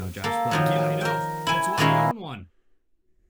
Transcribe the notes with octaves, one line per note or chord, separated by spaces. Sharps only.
A#3 A4
D#3 F3 F#3
A#4 G5
E4 G#5
A#2 D#3 G#3 A#3 C#4 E4